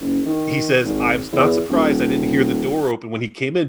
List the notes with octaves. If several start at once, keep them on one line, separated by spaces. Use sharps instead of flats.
F#1
D#3
G#1
E2
D#1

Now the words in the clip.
he says, I'm not surprised I didn't hear the door open when he came in